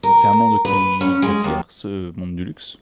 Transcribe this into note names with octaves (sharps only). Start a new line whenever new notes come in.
A#4
B4
C#4
G#3
D#2